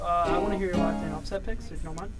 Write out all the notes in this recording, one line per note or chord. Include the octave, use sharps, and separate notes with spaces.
C4 D#4 E4 G4 A#4 D#5
G#3 C#4 D#4 G#4 F5